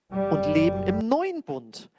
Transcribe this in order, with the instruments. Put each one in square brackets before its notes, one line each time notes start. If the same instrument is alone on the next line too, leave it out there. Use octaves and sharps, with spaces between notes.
[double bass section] F#1 F#2 G3